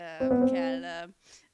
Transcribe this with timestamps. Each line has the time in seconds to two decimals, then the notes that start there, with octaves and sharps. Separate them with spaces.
0.20 C4
0.31 B3
0.41 C4